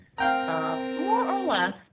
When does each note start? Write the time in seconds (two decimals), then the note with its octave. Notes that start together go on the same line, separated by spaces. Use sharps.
0.18 C4 A#4 F5 G5 A#5